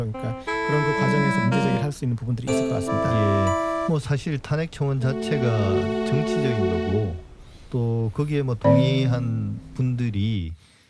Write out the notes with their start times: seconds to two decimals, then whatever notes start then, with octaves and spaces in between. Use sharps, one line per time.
0.14 C4
0.48 E4 A4
0.95 F#3 G3
1.52 A#3 F4
2.48 C3 A3 D6
2.87 E4 D5
3.47 B5
5.01 A3 F#4
8.64 D#3 C4 D5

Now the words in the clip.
그러니까 그런 그 과정에서 문제 제기를 할 수 있는 부분들이 있을 것 같습니다. 예. 뭐 사실 탄핵 청원 자체가 정치적인 거고 또 거기에 뭐 동의한 분들이